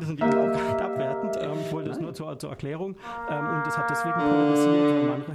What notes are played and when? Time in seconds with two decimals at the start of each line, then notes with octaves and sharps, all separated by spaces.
0.21 A#3 G4 D#5 E5
3.05 A#3
4.19 D3